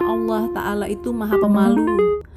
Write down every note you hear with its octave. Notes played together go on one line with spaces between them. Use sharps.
F4
G4
G#3
G#3
A#3
D#4
F4
G#4